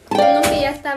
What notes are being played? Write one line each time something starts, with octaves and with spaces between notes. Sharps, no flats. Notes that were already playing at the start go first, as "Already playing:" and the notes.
D5 F5 G5 A5